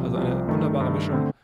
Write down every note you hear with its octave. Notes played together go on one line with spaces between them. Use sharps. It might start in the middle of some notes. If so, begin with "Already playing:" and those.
Already playing: C2 C3 F3
C2 C3 F3
G2 D#3 A3
G2 D#3 A3
D3 A3 C4